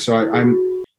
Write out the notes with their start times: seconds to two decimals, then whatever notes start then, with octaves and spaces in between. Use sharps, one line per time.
0.22 E4
0.33 G#4
0.44 F#4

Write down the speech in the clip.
So I, I'm